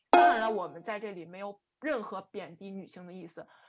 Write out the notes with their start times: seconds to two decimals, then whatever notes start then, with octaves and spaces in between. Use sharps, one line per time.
0.13 F4 G#5